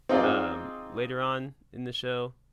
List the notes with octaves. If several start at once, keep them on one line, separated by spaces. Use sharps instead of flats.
C4 D#4 F4 G#4 D5